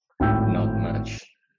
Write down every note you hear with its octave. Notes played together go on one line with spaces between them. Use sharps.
G#1 A2 G5 E6 G6